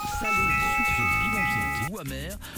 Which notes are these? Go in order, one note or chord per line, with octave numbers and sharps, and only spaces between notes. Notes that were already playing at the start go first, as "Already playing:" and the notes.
Already playing: G#5 D#7
E6 C#7 E7
E7
B6 D#7
G#5
C#7 E7
D#7
D#6 C#7 E7
G#5 B6 D#7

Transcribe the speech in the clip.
Salées, sucrées, pimentées ou amères,